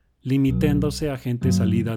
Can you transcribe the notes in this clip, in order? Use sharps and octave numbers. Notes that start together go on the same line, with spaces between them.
C2 B2 F#3
G2 D3 F#3 A#3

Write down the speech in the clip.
limitándose a gente salida